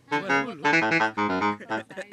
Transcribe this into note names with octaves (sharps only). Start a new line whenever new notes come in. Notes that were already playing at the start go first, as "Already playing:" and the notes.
D3
C#3
D3
E3
A2
E3
A2
G#2
F#2
G#2
A2